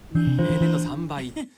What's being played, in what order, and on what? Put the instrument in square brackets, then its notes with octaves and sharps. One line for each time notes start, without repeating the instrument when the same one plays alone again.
[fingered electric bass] E3 [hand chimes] D4
[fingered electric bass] C3
[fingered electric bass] E3 [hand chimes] F4 C5
[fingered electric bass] E3
[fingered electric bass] E3 [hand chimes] D4